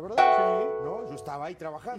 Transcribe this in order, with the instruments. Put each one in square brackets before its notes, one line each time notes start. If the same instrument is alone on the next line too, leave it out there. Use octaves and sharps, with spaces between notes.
[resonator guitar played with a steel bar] F#4 A4 B4 E5 F#5 G5